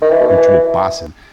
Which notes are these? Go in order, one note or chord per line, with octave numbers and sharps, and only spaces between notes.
D#3
E3
B2
E3